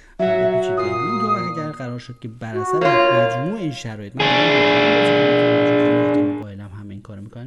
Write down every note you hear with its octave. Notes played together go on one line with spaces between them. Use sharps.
F#3 F#4 E5
A#2 D#6 C7
F#4
A#3 F4 C#5
D4 G#4